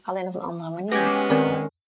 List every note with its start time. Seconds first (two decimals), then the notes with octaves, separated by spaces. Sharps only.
0.92 G#3 B3 C#4 G4 G#6 A#6
1.30 D#3 C4 A#4 D5